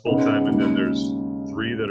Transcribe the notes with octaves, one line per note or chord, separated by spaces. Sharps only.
C#3 B3 D#4
D#2 C#3 G#3 D#4